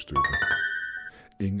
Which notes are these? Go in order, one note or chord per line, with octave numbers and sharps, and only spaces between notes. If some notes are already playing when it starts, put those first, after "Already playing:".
C#6
A#6
A6
F#6
G6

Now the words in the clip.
stykker. Ingen